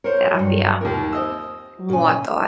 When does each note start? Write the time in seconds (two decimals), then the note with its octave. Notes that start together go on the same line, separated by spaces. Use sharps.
0.04 A#4 C5 C#5
0.35 G2 F#3
0.81 D#2 A#3 F4 A#4
1.12 C4 D#5 E6
1.89 A#2 C#3 G#5